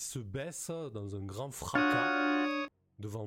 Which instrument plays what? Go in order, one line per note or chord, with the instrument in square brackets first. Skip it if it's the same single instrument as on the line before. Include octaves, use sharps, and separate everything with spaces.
[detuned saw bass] D4 [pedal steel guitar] F4 F#4 [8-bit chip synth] C#5 D#6